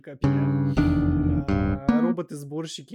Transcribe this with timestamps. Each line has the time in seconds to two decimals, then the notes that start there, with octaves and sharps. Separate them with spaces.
0.24 G2 C#3
0.77 F1 E2 D#3 D4
1.48 D1 G2
1.89 A#3 B3